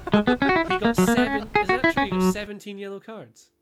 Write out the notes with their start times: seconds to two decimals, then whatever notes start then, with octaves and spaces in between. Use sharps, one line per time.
0.14 G#3
0.27 B3
0.42 C#4
0.49 F#4
0.56 E4
0.70 F#4
0.85 A#3
0.98 F#3
1.08 A#3
1.17 B3
1.27 C#4
1.55 G#4
1.69 F#4
1.84 E4
1.97 C#4
2.12 F#3